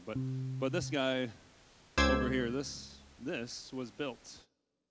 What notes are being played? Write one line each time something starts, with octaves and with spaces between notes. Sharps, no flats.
C3
C#2 C5 D6 E6 G#6